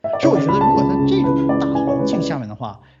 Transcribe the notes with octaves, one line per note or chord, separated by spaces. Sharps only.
E5
D5
C#3 C#5
D5
C#2 B5
A5
C#2
C#3
E3 B4
G#3 D5
E3 G#5
C#5
G#3 B4
D5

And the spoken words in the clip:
所以我觉得，如果在这种大环境下面的话，